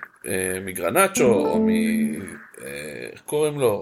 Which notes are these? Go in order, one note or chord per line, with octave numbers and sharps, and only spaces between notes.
B3
G#3
D4
A4
A3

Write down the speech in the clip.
מגרנצ'ו, או מ... איך קוראים לו?